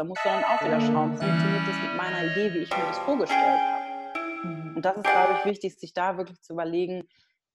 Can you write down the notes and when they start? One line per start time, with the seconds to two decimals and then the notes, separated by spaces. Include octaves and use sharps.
0.15 D#5 E5 A5 F#6 B6 C#7
0.61 D3 A#3
1.20 E3 G3 C#4 E5 F#6
2.04 C#5 D#5
2.71 B2 F3 G3
3.29 C#4 G#4 G5
4.15 E4
5.04 G4 G#4 D5 F#5